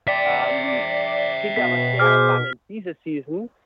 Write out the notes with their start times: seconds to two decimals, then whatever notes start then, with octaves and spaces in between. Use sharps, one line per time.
0.08 D5 E5 G5 B6
1.56 B2 B6
2.00 G#4 C5 D6 F6